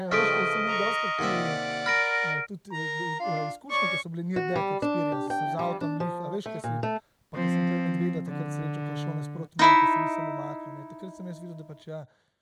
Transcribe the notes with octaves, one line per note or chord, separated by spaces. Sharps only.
C#3 F3 A3 B4 D#5 F6 B6 D7
A#5 C#6
D#2 C3 D5 E5 F#5
A#4 B5 F6 A#6 D7
A#4 A#5
D4 F4 F5
C#4 D5 C#6
F#4
G3
D4
G4
G5
G3
D4
F3
A3
A#2
A3
F3 C4
D3
D#4 E4 E5